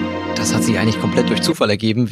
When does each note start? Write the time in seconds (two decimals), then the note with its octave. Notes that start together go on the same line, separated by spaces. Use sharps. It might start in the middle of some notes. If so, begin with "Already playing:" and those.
Already playing: F#2 F3 A#3 D#4 C5 A#5 C6
0.66 A#5